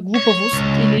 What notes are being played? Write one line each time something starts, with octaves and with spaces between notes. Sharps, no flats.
C#5
C#2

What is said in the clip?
глупавост или